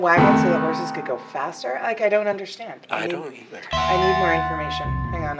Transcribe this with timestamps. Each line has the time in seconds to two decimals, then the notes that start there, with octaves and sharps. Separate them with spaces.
0.17 C3 D#3 A3 B3
3.73 D#2 E5 F#5 C6
4.02 A6
4.84 C2 F2
5.04 D1 D#2 A#2